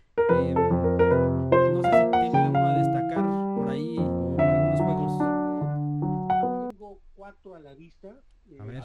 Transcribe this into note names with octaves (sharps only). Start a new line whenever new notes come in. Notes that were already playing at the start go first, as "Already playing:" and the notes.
A#4
F2 B4
A4
F2
A#4
A#4
C3 B4
F3 C5
F5
A#3 E5
F#5
C#3 G5
F5
E3
G3
A#3
F2
D3 E5
F#3
D4
D3
F#3
F#5
B3